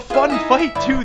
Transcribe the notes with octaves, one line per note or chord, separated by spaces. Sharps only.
F4 G#4 B4 E5 F5
D#4 E4 D#5 E5 G#5
E5
G1 E4 D5 E5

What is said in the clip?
fun fight too